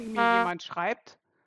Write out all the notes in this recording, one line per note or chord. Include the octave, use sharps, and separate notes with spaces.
A#3